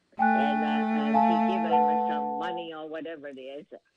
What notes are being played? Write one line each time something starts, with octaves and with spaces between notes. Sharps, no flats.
A3 G5 G#5 F#6
F5 G#5 A5
B4 F#5 A5